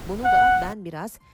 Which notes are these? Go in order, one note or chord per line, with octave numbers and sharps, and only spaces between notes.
F#5